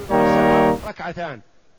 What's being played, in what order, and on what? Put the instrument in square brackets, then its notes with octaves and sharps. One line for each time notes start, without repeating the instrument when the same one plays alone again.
[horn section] D#3 G3 A#3 C#5 G5 A#5